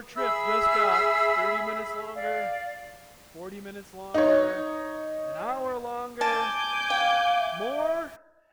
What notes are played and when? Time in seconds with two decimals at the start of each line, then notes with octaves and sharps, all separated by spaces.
0.16 G#4 E5 B5 E6
2.13 D5 F5
4.14 D#4 C#5
6.21 G#5 A5 D6 G6
6.90 F5 G5
7.39 E5